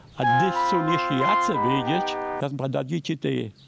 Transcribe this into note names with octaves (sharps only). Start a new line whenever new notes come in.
C4 F4 G#5
B5
C6
C6
B3 D#4 G4 B5
G5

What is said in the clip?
A gdyż są jeszcze jacy wiedzieć, ja prawda dzieci tej